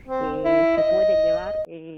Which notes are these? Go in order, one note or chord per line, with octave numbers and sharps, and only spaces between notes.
C4
E4
D#5